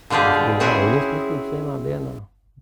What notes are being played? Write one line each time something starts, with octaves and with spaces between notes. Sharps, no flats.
B2 D3 F4 G4 G#4
C4 C#4 E4 F#4 G#4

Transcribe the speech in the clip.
Mums bija jā, ūdenskristības vienā dienā.